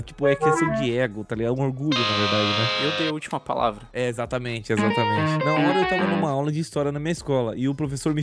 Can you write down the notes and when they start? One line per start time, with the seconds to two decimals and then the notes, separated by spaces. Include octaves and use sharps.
0.23 C#5
0.39 D#3
0.54 E4
0.67 A3
1.92 C5 D#5
4.79 G#3
4.90 A#4
5.17 D#3
5.41 C5
5.56 D3
5.69 G#4
5.82 F#4
5.99 G2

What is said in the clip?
Tipo, é questão de ego, tá ligado? Um orgulho, na verdade, né? Eu dei a última palavra. É, exatamente, exatamente. Na hora eu tava numa aula de história na minha escola e o professor me